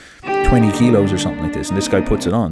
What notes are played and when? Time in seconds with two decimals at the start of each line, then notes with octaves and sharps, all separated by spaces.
0.24 D3 G3 A#3 G4
0.60 D#4
0.96 D4
1.66 C3 G3 A#3 D4 D#4